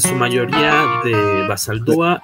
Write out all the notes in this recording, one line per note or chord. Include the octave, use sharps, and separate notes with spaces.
F#3
A3 B3 A4
F4 A#4 C#6 D6
D#4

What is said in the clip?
su mayoría de Basaldúa